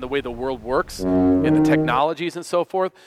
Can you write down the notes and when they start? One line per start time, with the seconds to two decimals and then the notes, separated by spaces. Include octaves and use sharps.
0.99 F#2
1.40 D#3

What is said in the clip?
the way the world works in the technologies and so forth.